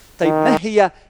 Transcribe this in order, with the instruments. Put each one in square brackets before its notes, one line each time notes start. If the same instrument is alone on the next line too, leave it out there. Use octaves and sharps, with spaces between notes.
[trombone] D#3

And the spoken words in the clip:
طيب ما هي